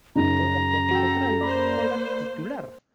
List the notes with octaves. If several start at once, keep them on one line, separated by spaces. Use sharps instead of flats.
F#2 C#3 D#4 A#5
F#4 A4 G5
A#3 C5 D5 B5